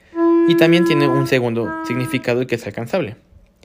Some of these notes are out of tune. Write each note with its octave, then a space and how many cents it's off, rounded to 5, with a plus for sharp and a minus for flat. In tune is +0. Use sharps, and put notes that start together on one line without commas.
E4 +35
E4 -40